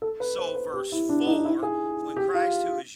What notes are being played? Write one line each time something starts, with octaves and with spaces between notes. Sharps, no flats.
A4
B4
C5
B4
G4
E4
D4
D#4
E4
G#4
G4
F4